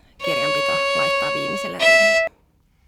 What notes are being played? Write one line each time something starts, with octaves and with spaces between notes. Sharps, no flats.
C#5
E5